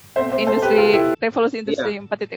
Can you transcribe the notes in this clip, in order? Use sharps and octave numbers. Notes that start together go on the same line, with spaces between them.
B2 A3 C4 C5 E5
C5 E5
A4 C5
G4 B4
F4 A4
E4 G4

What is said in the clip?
industri revolusi industri 4.0